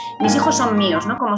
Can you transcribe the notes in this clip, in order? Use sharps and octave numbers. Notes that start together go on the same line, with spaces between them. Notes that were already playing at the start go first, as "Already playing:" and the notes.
Already playing: A#5
G5
G#2 F3 A#3 G#5
A#5
C6
D6
C6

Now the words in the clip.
mis hijos son míos, ¿no? como